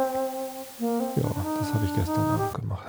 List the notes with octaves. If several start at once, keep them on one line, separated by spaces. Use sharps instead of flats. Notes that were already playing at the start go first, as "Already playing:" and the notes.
Already playing: C4
A#3
C4
D4
D4
D#4
D4
D#4
G4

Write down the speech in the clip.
Ja, das habe ich gestern Abend gemacht.